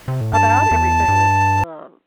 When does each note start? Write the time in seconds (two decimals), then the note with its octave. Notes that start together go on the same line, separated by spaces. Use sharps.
0.08 C3
0.21 A2
0.33 G2 A5
0.71 E2
1.08 G2